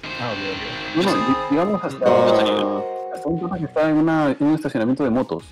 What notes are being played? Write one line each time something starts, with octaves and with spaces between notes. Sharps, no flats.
D#3 C5
C4 G#4 B5 D#6 A6 C7
F#4 A#4 C5 D#5 F#5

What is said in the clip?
ah, ok, ok. No, no, Sí. digamos sé hasta, hasta un tema que está en, una, en un estacionamiento de motos.